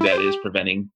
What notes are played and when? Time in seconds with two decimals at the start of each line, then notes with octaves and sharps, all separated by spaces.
0.01 E4
0.06 E5
0.12 C5
0.18 G4